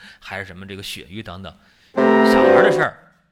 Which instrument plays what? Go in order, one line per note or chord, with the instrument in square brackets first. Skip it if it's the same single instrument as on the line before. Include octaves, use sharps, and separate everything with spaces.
[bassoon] C3 [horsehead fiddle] A3 A#5 [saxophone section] B3 C4
[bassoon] G2 [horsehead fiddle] F#4